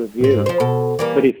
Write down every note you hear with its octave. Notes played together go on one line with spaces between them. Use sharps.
C4
F3 C5
B2 A4
E3 G3 A#3